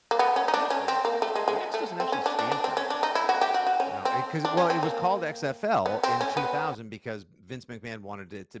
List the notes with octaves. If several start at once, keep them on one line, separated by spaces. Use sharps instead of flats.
A#3
B3
C#4
D#4
D4
C#4
C4
A#3
A3
G#3
G#3
A3
C4
C#4
D4
D4
D4
C4
C#4
D4
D#4
E4
F#4
G4
F#4
F#4
C#4
C4
D4
C#4
C4
A#3
B3
C4
C#4
B3